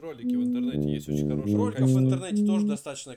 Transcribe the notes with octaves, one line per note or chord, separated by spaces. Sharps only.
B3
D2
D2
G#2
C3
G#3